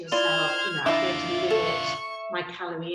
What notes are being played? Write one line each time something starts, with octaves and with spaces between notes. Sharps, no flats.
E4 F4 C5 D5 F6 G#6
D3 D4 E4 F4 D#5 E5 D6
A4 C#6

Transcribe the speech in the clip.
yourself, you know, I'm going to limit my calorie